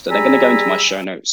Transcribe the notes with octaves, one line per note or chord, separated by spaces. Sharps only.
G3 G#4 G#5 A#5 B5 E6